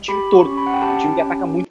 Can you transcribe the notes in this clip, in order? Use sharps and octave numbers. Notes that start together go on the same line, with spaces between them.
G4 B5
C#6
C#4
B5
F#5
G5
G4 A5
C#4